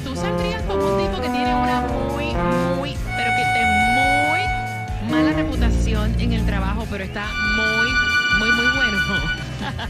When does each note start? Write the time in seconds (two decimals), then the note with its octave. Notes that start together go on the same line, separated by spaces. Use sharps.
0.16 F3
0.67 G3
1.19 B3
1.82 A#2
2.35 F3
3.09 F#5
5.07 D#3
5.54 A#1
7.23 D6 F#6